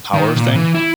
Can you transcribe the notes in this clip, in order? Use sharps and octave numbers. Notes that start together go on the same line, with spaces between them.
D#3
A#2
E3
E4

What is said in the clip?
power thing.